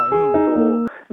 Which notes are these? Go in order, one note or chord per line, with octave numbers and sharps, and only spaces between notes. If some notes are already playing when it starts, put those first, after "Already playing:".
Already playing: E6
G#4
D#4
A#3